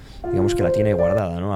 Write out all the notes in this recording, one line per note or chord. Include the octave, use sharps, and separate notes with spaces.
F4
C5
D5